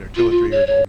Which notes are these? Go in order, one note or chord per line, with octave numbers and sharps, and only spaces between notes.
F4
F4
C#5
C#5